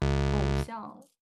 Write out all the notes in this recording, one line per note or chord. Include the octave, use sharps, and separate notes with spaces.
C#2